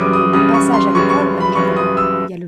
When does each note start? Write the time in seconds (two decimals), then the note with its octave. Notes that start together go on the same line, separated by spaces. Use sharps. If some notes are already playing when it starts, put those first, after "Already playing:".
Already playing: F#2 C#3 E3 G3 D6 D#6
0.13 D#6
0.33 F#2 C#3 E3 G3 D#6
0.54 C#6
0.74 C6
0.95 F#2 C#3 E3 G3 C#6
1.10 C#6
1.40 B5
1.55 F#2 C#3 E3 G3 C#6
1.77 D#6
1.97 E6